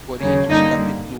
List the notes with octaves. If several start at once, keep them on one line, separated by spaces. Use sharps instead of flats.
D#2 C#3 F#3 A#3 C#4
G2 D3 G3 A#3 D#4